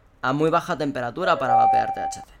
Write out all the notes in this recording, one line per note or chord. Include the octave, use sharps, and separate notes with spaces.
E5
C#5
G5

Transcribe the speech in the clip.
a muy baja temperatura para vapear THC,